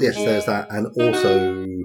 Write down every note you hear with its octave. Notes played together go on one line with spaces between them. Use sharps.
G#3
D#4
F#4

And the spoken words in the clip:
well, yes, you? there's that, and also